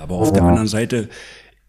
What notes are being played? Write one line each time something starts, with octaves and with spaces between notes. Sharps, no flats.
A2
D#3
G2
F2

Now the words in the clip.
Aber auf der anderen Seite